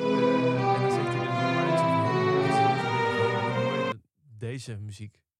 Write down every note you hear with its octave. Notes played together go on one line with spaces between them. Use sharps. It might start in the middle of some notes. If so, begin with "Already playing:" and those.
Already playing: C3 E3 G#3 B4
B2 G3 B3 G4
F4
C3 E3 G3 B3 F4
E4
C#3 E3 A3 F#4
G4
B2 G3 B3 A#4
C#3 F#3 A#3 C5